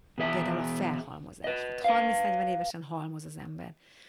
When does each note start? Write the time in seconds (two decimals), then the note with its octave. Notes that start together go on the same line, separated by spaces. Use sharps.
0.18 B2 E3 G#4 E5
1.44 B4 D#5
1.84 B4 F5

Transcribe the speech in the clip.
például a felhalmozás. Tehát 30-40 évesen halmoz az ember,